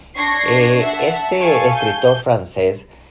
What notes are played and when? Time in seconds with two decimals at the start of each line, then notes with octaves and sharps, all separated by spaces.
0.16 D4 C#6 G#6 A#6 C7
0.80 E5 F#5 A5
1.41 A4 F5 G#5 C#6
1.77 G6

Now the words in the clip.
eh, este escritor francés